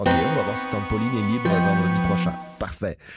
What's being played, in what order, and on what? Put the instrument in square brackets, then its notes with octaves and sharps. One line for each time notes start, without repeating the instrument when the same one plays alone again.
[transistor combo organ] B3 C#6 [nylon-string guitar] C4 [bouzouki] D#4 B4
[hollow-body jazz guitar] F3 [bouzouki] D#4 G5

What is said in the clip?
OK, on va voir si tante Pauline est libre vendredi prochain. Parfait.